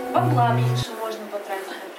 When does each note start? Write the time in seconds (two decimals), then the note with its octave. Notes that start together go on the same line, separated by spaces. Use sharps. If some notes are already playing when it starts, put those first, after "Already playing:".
Already playing: C4 F#4 B4 F#5
0.17 B2
0.46 B2